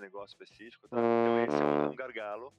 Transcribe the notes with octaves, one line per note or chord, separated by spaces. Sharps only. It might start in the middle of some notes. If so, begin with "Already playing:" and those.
A#2
D2